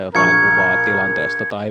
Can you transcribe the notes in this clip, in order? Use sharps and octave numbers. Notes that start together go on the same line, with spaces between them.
A#1 A#4 C#6 G#6 C#7